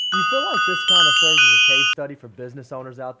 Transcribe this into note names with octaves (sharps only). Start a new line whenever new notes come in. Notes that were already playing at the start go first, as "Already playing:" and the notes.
Already playing: F#7
D#6 F#6
D#6 F#6
G7
D#6 F#6 F#7
F7
D#6 F#6 D#7